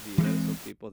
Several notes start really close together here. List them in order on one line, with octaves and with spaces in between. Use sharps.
E3 F#3 G#3 C4